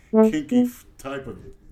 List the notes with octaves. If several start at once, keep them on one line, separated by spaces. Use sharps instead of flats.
A3
B3